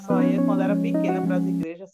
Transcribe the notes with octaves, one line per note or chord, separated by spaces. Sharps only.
F3 B3 D#4 B4
C#4 C#5
C#4 C#5
F3 G#3 C#4
D#4 D#5
F#4 F#5
F3 G#3 C#4